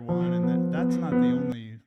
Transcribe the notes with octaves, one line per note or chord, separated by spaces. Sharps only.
F3
B3
B3
B3